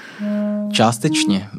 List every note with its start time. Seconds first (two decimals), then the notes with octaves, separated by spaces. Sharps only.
0.19 G#3
1.07 D#4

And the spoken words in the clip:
Částečně.